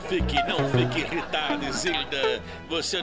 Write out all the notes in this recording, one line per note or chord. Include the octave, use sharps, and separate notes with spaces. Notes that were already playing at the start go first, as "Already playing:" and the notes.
B1
F5
C#3
B2
C#7
D4
G5
A4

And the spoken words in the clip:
fique, não fique irritada, Isilda. Você